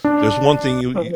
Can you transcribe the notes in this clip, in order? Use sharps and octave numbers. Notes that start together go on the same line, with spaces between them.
D4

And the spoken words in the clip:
There's one thing you,